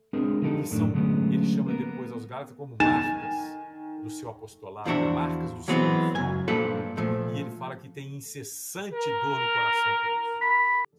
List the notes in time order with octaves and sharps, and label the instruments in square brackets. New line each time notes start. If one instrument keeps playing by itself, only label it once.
[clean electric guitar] G#3 C4 D4 G#4 A#4
D3 F3 D#4 G4 A4
F#2 A2 D#3 A3 D4
D3 F#3 G#3 A3 B3 C#4
A#3 B3 A#4
[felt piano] D#3 G#5 A6 E7
[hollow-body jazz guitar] E2 F3 G3 D4 F#4 E5
E3 F#3 G#3 B3 C4
C#2 F#2 G#5
G2 A#2 F3 A4 B4
A#2 F3 A3
[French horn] A#4
[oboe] B5